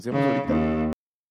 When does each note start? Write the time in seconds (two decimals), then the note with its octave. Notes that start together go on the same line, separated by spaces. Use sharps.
0.12 C#3
0.48 D#2